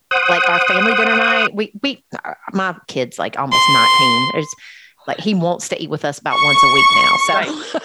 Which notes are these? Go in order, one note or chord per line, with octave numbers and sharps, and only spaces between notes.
C5 F#5 D#6
C6
C#6